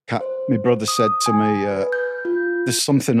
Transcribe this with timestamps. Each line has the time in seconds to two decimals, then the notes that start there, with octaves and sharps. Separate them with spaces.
0.21 C5
0.88 D#6
1.26 G#5
1.71 B4
1.92 G6
2.25 F4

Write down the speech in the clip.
ca- my brother said to me, uh, "There's something